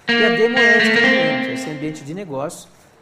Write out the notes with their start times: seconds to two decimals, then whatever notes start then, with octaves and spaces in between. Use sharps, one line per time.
0.09 A#3
0.57 A#3
0.80 A3
0.96 A#3
1.04 C4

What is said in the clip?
E a demo é este ambiente, esse ambiente de negócio.